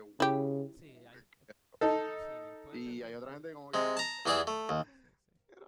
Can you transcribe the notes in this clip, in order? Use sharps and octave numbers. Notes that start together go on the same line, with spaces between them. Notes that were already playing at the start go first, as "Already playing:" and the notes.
C#3 E4 G4
D#4 A4
C3 G#3
A5 A#5
E2 E3 G4 G#4 D5 E5
A3
D#2